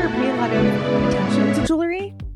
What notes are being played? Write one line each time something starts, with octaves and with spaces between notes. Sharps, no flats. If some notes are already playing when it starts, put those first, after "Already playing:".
Already playing: B2 A3 E4 F#4 A4
F#4 A4
C#3 G#3 B3 E4 B4 D5
A2 G#3 B3 E4 C#5 E5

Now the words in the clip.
or pay a lot of attention to jewelry.